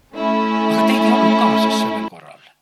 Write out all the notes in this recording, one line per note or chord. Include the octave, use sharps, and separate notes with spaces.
A3 C#4 E4